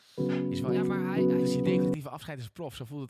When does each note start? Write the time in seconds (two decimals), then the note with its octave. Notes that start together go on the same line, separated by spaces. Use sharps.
0.18 C#3 F#3 B3 F#4 B4
0.67 C#3 F#3 B3 F#4 B4
1.16 C#3 F#3 B3 F#4 B4
1.66 C#3 F#3 B3 F#4 B4